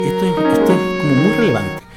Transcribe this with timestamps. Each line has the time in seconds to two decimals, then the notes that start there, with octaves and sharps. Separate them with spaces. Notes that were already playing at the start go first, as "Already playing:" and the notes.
Already playing: F#3 A#4
0.37 D#4
0.45 C#4
0.52 A#3
0.61 G#3
0.69 F#3 C#5
1.17 D#3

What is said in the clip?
Esto es, esto es como muy relevante